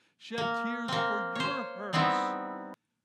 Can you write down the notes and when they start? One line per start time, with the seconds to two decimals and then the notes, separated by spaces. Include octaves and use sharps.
0.38 A#3
0.88 A#3 C4
1.35 C5 C#5
1.93 G3 B3 C4 D#4 E4